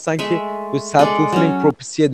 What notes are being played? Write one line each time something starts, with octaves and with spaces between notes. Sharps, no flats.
G#3 A3 E5
G#3 D4 A4 D5
F#3 C#4